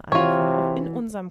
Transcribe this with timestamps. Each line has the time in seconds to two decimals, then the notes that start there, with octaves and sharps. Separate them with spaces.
0.12 C3 E3 F4 F#4 C#5